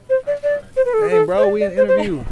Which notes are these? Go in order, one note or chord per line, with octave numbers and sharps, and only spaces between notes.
C5
D5
D5
C5
B4
A4
G#4
A4
C5
D5
D5
C5
C5